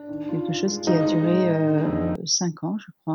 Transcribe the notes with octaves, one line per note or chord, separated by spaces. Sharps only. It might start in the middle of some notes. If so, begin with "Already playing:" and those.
Already playing: D4
D#3
F4
F4
G#3
D#3 D#4
G#3
G#3
D#3
D3
F2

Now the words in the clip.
quelque chose qui a duré euh, cinq ans, je crois.